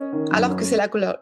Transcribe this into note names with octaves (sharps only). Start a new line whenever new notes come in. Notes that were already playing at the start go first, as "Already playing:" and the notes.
Already playing: C#4 D#5
D#3
F#2
C#4